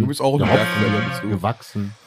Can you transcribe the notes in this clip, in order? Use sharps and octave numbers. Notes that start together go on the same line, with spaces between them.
F3 C#5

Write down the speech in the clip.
Du bist auch eine Bergquelle, bist du. Gewachsen.